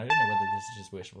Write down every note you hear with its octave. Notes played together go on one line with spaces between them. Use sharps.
A5